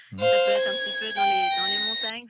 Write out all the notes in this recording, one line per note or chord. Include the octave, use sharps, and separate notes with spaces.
C5 F5
G#6
G5
A#6